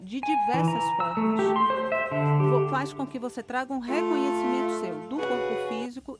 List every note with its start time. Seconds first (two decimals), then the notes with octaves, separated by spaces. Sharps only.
0.23 G#5
0.54 E3
0.68 A#5
1.00 E6
1.17 A3
1.39 G4
1.56 C6
1.70 C5
1.92 E5
2.12 D3
2.40 G4
3.88 A3 F4
5.18 C#3 F#4 G#4 B4